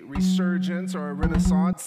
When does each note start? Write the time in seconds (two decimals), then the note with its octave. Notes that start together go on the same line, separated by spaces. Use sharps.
0.15 F#3
1.23 E3
1.34 F3
1.45 F#3